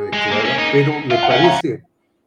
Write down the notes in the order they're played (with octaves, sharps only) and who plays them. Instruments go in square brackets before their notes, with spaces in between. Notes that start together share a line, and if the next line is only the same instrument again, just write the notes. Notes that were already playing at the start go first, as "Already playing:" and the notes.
Already playing: [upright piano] G#4
[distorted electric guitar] G#3
[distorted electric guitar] A#3 [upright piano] A#4
[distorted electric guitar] C#4
D#4
[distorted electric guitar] F4 [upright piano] F5
[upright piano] F#5
[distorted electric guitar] C#4 [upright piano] F5
[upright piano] A#5